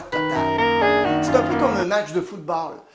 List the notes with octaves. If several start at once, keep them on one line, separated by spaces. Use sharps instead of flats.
D#3 B4
F#2 A#4
A#3 A#4
D4 G#4
D#3 F#4
F#2 F4
A#3 B3